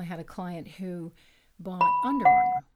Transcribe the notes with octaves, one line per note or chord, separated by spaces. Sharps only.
B5
F#5